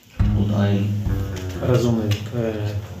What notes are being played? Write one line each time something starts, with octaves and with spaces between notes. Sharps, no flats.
G#2
G#2
G2
F#2
F2